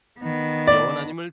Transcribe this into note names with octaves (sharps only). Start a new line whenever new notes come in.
D#3 B3
D5